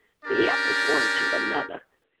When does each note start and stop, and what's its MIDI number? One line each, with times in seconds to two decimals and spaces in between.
0.24 1.63 61
0.24 1.63 62
0.24 1.63 67
0.24 1.63 70
0.24 1.63 74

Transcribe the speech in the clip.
be helpers one to another.